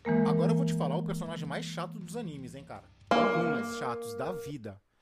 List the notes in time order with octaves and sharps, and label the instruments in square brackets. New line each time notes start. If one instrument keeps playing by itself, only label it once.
[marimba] E3 G#3 A#3 A#4
[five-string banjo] A#3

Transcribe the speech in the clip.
agora eu vou te falar o personagem mais chato dos animes, hein, cara. Um dos mais chatos da vida.